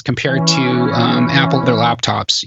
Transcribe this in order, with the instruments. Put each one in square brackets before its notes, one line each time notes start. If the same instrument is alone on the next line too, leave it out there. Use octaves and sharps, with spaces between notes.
[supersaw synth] E3 C#4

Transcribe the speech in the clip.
compared to um, Apple their laptops.